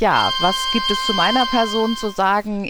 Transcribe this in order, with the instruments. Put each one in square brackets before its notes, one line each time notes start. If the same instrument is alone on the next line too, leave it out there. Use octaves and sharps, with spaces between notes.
[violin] C6 G6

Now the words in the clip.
Ja, was gibt es zu meiner Person zu sagen?